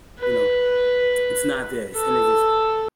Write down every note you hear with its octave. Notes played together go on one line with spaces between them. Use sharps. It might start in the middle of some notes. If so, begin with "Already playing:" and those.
B4
A4